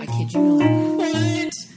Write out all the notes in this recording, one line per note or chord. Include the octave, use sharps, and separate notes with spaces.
A#2
D4 E4
A#2 D#4 F4
A2